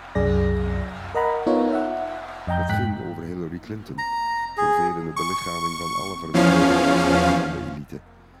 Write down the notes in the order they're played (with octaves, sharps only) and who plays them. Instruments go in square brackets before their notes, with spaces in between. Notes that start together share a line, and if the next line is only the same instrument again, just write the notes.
[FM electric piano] C2 F#2 G#4 D5 A#6
A#4 D#5 F#5 A#5 B5
B3 D#4 F4 A#4 C#5
E5 F#5
F2 D#5 G5 A#5 G6
G#2 G5 F#6 B6
[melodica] A#5
G#4
[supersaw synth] C#6
E2 F3 C#4 F5